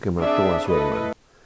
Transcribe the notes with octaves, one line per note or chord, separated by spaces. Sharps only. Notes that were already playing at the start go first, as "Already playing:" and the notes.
C4 D4 G#4 D5 E5
A3 E4 A4 B4 D#5